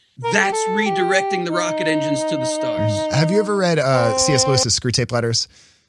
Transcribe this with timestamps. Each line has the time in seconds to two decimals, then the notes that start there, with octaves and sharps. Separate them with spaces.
0.24 A#4
0.33 A4
0.43 G4
0.52 A4
0.86 G4
1.47 D#4
3.93 C4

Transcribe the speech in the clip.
that's redirecting the rocket engines to the stars. Have you ever read uh, C.S. Lewis's Screwtape Letters?